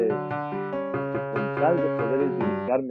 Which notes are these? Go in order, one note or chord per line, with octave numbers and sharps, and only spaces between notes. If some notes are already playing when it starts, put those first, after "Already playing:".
Already playing: F#3
D3
D3
G3
C#4
C#3
C#3
C#3
C#3
C#4
C#3
F#3
G2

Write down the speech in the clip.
es que con tal de poder dedicarme